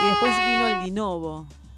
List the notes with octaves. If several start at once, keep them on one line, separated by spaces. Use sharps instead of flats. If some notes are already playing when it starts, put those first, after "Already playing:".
Already playing: G#4
F#4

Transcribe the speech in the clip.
Y después vino el Dinovo.